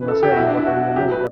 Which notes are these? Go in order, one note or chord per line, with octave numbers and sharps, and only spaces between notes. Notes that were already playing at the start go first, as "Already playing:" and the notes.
Already playing: C#3 E3 B4
A4
G4
F#4
B2 F#3 E4
D4
E4
F#4
B2 F#3 G4
B4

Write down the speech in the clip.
no sé, no voy a terminar nunca,